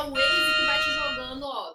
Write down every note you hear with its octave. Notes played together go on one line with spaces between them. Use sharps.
D#5 F6